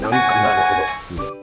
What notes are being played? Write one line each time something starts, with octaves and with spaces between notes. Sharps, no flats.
F#5 G#5 C#6 A#6